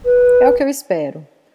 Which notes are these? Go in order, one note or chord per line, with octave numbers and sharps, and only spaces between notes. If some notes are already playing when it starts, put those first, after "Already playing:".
B4